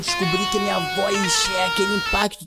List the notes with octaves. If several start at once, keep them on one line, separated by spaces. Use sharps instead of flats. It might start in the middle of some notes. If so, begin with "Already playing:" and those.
F4
F#4
A4
A#4
A4
A#4
A4